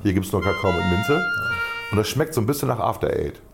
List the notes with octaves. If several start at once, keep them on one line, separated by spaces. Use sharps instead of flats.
C6 F6
F5 B5
A#5
F6
A#4